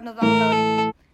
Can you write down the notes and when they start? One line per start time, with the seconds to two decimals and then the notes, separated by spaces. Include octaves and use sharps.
0.22 A2 E3 A3 A#4
0.52 A4